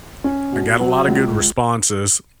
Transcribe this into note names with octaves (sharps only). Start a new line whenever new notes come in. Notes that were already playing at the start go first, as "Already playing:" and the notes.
C#4
B2
F#3
C#2